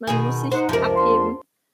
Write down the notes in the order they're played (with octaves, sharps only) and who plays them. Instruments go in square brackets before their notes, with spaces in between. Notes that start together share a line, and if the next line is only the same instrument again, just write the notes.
[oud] B2 D#3 G#4
[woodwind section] D#4 F#5 [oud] C5
[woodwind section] C#2 F#2 C3 [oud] F3 A#4
[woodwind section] E2 D4 C6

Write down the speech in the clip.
Man muss sich abheben